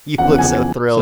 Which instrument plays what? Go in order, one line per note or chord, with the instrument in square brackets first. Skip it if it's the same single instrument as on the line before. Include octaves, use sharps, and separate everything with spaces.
[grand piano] E2 C#3 F3 F#5
G#5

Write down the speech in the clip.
You look so thrilled.